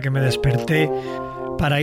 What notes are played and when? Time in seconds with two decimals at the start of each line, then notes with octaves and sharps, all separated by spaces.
0.12 A#2 G#4
0.42 A#2
0.73 C3 G4
0.89 G4
1.03 C3 F4
1.34 C3